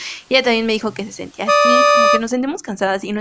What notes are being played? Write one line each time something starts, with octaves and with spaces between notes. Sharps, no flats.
D5 D#6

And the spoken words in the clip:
ella también me dijo que se sentía así, como que nos sentimos cansadas y no